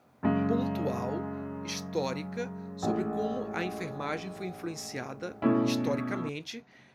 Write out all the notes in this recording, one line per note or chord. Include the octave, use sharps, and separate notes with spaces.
F#2 C#3 G#3
A1 A2 G#3
B2 A3 C#4 E4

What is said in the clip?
pontual, histórica, sobre como a enfermagem foi influenciada historicamente